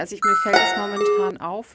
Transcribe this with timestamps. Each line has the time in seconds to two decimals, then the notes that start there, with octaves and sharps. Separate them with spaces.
0.22 E6 F#6 C7
0.53 F#5 A#5
0.96 G#4 D6